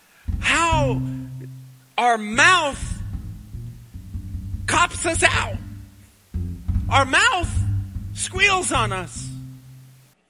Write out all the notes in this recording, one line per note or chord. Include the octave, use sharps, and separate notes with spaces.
G2
G#2
C3
A#2
G#2
A#2
G#2
G#2
A#2
G2
G2
G2
G#2
G#2
G2
G2
G#2
G2
F2
G#2
G2
G#2
G2
G#2
G#2
A#2
C3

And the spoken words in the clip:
how our mouth cops us out. Our mouth squeals on us.